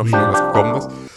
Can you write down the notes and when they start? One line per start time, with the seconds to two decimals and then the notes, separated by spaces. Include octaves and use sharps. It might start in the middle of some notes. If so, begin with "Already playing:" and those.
Already playing: C2
0.13 F3 D4 G4
0.34 D4 G4
0.41 C2
0.54 A3 D4
0.69 C2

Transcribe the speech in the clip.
ob Mhm. schon irgendwas gekommen ist.